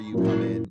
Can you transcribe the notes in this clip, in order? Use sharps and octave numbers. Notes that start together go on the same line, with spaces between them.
A#2 F#3 A#3 C#4 E4